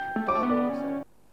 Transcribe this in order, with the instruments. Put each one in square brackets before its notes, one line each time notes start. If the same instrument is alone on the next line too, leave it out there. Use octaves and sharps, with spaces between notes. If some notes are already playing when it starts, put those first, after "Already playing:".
Already playing: [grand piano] G5 G6
[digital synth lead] A3
[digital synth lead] G3 [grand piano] D6
[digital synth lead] A3
[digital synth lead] B3 [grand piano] C#6
[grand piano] D5 D6
[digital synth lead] C#4